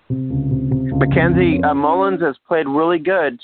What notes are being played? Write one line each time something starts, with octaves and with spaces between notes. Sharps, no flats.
C3
C#2
C3
C3
C#2
F2
F2
C#4
C#4
C#4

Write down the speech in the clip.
Mackenzie uh, Mullens has played really good.